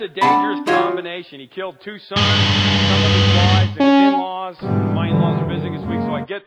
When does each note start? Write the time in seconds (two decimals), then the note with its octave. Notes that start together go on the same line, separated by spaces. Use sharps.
0.21 C4 D4 F#5 A5 B5
0.67 D#4 F4 F#4 C#5 D#5
2.17 G2 G#3
3.80 C#4
4.62 G#2 B2 D3 E3 G3 G#3
5.06 B2 D3 E3 F3 G3
5.45 F#2 D3
5.83 F#2 C#3 G#3 A#3